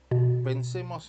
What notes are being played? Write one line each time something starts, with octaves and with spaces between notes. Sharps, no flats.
B2